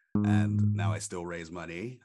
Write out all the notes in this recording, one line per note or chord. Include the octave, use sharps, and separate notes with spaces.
G#2